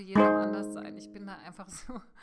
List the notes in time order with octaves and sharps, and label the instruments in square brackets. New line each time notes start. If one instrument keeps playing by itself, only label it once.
[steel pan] G#3 D#4 C5